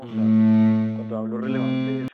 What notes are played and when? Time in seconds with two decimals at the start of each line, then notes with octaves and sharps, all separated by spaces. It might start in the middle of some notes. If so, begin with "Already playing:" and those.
0.12 A2 A3
1.46 C3 C4